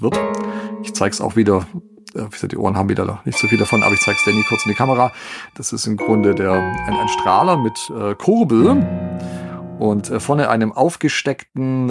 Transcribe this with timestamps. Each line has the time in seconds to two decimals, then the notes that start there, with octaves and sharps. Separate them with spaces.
0.12 G#3 A3 A#4 C#5
3.34 A5 D6
6.00 D#4 F4 B4 C#7
6.51 F#3 F#4 G#5 B5 G6
6.75 A#1 D7
6.92 F#4 A5 A#5 G7
8.59 F#2 B2 F3 F#3